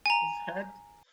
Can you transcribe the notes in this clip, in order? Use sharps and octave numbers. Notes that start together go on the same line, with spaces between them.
G#5 A#5